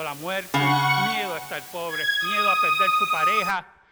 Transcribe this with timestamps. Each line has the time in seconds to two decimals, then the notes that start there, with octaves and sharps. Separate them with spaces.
0.54 C#3 F#5 C#6
1.87 G#6
2.19 D#6